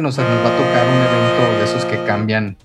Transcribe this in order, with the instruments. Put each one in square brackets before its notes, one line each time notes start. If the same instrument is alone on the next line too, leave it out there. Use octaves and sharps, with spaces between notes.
[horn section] A#2 F3 [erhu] D#5